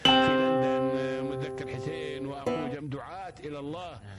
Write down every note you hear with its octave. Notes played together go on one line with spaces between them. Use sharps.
C3 C4 G5 F#7
E3 B3 E4